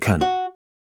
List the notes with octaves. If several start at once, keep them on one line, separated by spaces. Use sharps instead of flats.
F#4